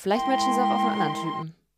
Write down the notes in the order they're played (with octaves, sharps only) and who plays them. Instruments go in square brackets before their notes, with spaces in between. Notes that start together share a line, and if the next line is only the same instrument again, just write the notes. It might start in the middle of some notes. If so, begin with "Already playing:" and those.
[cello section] G#3 E4 A#4 [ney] G5 [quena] C6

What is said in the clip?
Vielleicht matchen sie auch auf einen anderen Typen.